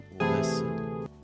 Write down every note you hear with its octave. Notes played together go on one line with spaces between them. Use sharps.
C3 E3 A3 G#4